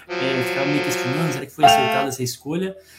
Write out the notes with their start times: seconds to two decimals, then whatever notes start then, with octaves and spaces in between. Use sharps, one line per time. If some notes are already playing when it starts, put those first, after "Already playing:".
0.10 F3 F#3
1.63 A3 F5 G5 F7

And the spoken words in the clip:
é, ficava meio questionando, será que foi acertada essa escolha?